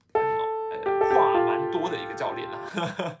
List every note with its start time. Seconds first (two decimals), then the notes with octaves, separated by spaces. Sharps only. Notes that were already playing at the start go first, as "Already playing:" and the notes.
0.15 A4
0.86 G4
1.01 A4
1.11 G4
1.35 F4